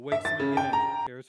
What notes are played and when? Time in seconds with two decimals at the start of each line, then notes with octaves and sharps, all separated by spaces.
0.12 E5
0.25 A6
0.40 C#3
0.57 G5
0.73 A#5